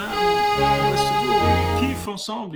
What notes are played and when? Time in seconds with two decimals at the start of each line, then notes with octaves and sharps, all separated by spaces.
0.10 G#4
0.53 C#2 C#3 G#3 C#4
0.96 G#4
1.39 F2 F3 A#3 D#4